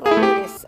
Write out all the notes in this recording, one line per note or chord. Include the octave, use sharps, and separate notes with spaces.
G#4
E4
A3
G4